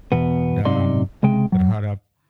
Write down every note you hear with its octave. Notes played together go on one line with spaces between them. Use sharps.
E2 B2 B3
F#2 C3 D#4 D5 C6
C#2 C3 G#3 G5
F#3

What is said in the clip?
dan terhadap